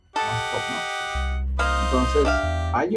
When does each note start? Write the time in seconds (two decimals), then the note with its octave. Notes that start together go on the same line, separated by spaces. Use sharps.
0.16 G4 A4 D#5 F#5
1.14 C2
1.59 A#3 D#4 C5 F5 D#6
2.25 D4 G4 E5 F5
2.43 E2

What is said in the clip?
más top, ¿no? Entonces, hay